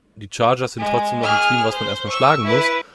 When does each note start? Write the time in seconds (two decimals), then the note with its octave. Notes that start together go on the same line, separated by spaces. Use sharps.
0.78 G#3
1.21 G#4 F6
1.71 C5
2.07 C#6 E6
2.43 E4 B4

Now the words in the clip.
die Chargers sind trotzdem noch ein Team, was man erstmal schlagen muss.